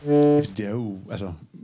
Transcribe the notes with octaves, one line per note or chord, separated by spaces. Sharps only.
D3